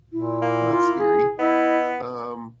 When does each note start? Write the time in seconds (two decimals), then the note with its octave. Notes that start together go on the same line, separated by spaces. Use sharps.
0.13 A#2 E4
0.42 A#3
0.72 F4
0.99 G#4
1.39 B3 E4 D#5